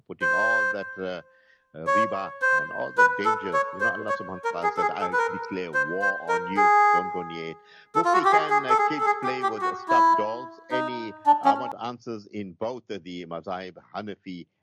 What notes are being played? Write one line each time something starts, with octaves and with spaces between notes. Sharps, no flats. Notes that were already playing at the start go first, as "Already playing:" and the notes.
C5
C#5
C5
B4
A4
C#5
C5
C#5
A#4
G#4
A4
G#4
A4
B4
A#4
C5
C5
A#4
G#4
A4
F4
F#4
G4
G#4
G#4
A4
G#4
A4
G#4
G4
G4
F#4
E4
D#4
D4
C#4